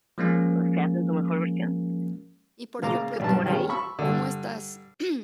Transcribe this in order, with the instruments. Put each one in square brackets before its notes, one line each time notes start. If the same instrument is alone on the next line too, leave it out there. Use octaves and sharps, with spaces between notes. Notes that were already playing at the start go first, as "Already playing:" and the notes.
[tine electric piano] F3 G#3 A#3 C#4
[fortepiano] G#2 C#3 A#3 F5 A#5 D6
B1 G2 A5
D#3 G3 G#3 C#4
B5 C#6 E6
G2 D3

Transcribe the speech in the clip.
se hace en su mejor versión. Y por ejemplo, tú por cómo, ahí... cómo estás,